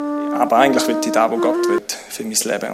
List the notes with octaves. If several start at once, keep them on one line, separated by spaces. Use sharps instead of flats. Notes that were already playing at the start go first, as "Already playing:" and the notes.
Already playing: D4
D#4
F4
D#4
F4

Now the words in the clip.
aber eigentlich will ich da, wo Gott will, für mein Leben.